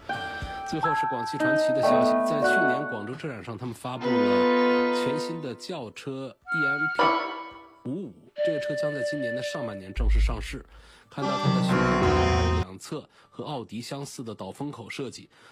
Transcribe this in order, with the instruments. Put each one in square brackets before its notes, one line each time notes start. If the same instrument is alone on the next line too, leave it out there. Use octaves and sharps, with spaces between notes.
[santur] G5
[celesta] A5 E6 G#6
[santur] D#4
[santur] A3 B3 [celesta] D5 G5
[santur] F#4 F#5 [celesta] D5
[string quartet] B3 D#4 F4 A4 B4
[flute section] F#5 F6
[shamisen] E4 G4 D5 [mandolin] B5 C#6
[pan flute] D5
[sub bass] G#1
[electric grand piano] G3 G4 [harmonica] D4
[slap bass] C3 [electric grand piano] D#3 [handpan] F#3
[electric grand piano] C2 B2 C#6 [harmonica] C4
[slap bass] E2 A2 [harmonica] C4 D#4 [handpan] F#4